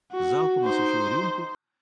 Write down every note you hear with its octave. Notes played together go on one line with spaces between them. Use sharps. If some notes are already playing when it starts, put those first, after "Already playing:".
F#4
D#4 C5